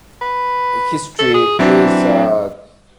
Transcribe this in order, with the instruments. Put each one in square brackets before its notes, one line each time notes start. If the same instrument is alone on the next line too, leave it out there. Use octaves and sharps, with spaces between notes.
[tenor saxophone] B4
A4
G#4
[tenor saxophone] E3 [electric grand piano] F#3 C4 D4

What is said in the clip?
history is uh,